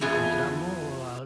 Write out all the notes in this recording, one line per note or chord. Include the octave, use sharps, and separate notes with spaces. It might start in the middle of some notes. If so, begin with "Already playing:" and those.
F2 E3 B3 F4 G#4